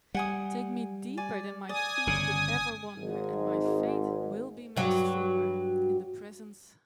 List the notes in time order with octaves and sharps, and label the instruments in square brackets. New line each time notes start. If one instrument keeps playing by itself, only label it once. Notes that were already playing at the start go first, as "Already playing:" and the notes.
[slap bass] G3 [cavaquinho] F#5 G#5 D#6
[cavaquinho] D5 G#5
[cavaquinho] D5 [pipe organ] G#5 D#6
[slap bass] G1 C#3
[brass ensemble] G#1 G#2
[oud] G2 F#3